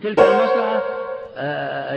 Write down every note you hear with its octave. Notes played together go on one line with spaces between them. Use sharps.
A#4 C5 C#5 F#5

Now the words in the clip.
تلك المصلحة آه،